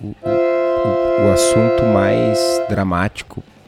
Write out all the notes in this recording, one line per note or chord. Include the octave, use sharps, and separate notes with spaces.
F4 C5 E5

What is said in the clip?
o, o, o, assunto mais dramático